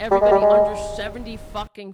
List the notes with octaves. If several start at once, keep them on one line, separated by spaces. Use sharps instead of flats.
G3
G#3
G3
G#3